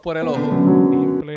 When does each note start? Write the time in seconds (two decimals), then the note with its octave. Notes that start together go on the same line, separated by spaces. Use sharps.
0.22 B3
0.36 D3
0.52 F#2
0.67 F#3